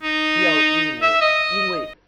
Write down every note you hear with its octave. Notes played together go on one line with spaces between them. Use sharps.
D#4
E5
D#5